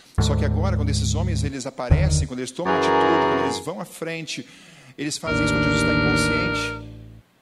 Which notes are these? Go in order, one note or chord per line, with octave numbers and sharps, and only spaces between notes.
D2 G#2 D3
F#1 D#2 D3 D#3
F#2 E3 G#4 A#4
A1 D#2 D4 A#4